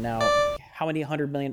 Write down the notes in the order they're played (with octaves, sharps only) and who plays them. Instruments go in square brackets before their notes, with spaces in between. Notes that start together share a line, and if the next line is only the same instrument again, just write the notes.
[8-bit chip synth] D5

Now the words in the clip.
Now, how many hundred million?